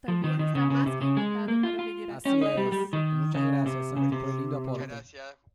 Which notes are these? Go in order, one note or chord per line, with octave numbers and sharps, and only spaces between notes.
F3
D#3
D#3
C#3
C#3
C3
C#3
G#3
A#3
F4
F4
C#4
D#4
G3
G3
D#3
C#3
C3
C#3
C3